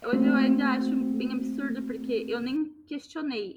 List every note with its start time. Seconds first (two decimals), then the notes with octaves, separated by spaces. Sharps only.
0.13 A3 A#3 C4 F#4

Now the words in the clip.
Hoje eu ainda acho bem absurdo, porque eu nem questionei.